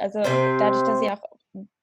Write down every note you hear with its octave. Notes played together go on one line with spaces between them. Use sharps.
C3 C4 C5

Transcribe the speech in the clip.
Also dadurch, dass ich auch